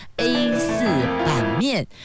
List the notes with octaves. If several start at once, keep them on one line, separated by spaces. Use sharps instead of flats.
E3
D4
E3
A3
F2
A#3
F4
E3